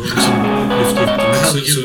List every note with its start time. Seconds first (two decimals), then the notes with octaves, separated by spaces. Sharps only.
0.17 B2 G#3 C#4 F#4
0.44 G#4
0.70 B4
0.97 C#5
1.07 D#5
1.18 C#5